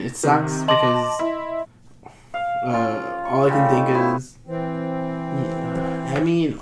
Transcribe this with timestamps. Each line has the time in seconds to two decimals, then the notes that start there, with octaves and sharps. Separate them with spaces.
0.23 C3 D#3
0.68 D#5 A5 C6 D6 A#6 F#7
1.19 E4
2.34 F5
2.70 C#4 F4
3.25 C#6
3.49 C#3 G3 A3
3.72 D#4
3.94 F3 E4 C5
4.47 E3 C4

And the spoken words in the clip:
it sucks because uh, all I can think is, yeah, I mean,